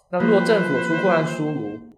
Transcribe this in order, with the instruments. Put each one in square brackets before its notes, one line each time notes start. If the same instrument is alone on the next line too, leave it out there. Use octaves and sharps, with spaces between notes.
[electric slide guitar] F3 [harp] A#3 [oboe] B4 [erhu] C5